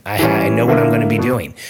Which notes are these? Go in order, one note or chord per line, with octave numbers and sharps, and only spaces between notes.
E3 G3 C#4
D3 A#3 E4
B2